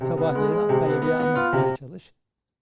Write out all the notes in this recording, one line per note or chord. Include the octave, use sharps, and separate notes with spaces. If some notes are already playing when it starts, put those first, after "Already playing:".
C3
B3
G#3
G#3
C3
B3
B3
B3
F4
C3